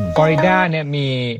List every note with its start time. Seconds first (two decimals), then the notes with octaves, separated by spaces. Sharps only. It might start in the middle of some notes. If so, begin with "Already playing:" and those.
Already playing: D#5
0.16 C#4
0.38 D#4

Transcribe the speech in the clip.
ฟลอริดาเนี่ยมี